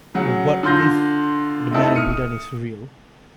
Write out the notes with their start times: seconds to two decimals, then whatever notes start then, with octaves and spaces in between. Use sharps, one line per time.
0.14 C#3 F#3 F#5
0.63 D3 F4 C6 G6 A#6
1.71 A3 C4 D#4 E4 A4
1.95 D#6 F6 C#7 D#7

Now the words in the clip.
What if the man of Medan is real?